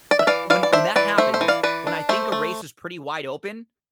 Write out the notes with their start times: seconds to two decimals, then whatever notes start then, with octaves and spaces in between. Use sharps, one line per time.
0.11 D5
0.19 E5
0.27 E3 D5 F5
0.50 E3 D5 F5
0.63 D5
0.73 D4 C5 E5
0.96 E3 B4 D5
1.18 A3 C5 E5
1.34 C5 E5
1.41 E3
1.48 D5 F5
1.63 E3 B4 D5
1.87 D4
2.09 A3 C5 E5
2.32 A3